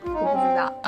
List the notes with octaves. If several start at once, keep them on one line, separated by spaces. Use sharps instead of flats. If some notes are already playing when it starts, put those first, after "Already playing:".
F4
D#4
C#4
C4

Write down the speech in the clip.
我不知道，